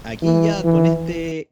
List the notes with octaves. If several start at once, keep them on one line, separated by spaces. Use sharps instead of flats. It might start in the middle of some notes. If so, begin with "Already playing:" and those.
E3
E3